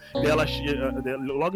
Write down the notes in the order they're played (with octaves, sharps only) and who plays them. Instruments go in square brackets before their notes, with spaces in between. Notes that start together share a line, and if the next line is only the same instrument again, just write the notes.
[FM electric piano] B1 B2 B3 C#4